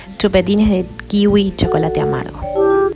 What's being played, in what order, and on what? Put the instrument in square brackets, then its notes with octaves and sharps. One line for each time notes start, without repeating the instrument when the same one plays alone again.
[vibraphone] F#4 A4 F#5
C#5 D5 G5
[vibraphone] E4 A5 [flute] G4
[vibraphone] F4 G#4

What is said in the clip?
chupetines de kiwi y chocolate amargo.